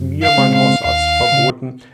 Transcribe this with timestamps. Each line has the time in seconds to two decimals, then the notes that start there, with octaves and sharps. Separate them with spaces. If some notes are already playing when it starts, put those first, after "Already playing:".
Already playing: F#2
0.22 F5
0.37 C#3 G#3 C4
0.54 F5
0.85 D#2 F5
1.32 C#3